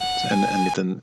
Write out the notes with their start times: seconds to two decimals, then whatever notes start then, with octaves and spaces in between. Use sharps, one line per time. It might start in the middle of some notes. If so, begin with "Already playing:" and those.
Already playing: F#5
0.30 G#5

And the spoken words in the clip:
En, en liten